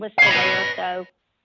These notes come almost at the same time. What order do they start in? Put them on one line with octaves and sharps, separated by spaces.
F5 C#5 B5 D#5 B4